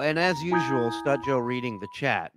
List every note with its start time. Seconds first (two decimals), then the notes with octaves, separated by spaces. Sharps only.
0.23 A#5
0.51 E4 G#5 A#5 D#6 G6 G#6
1.24 B5